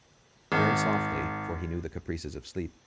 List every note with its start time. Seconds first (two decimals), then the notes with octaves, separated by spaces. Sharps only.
0.52 G#1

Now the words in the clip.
Very softly, for he knew the caprices of sleep,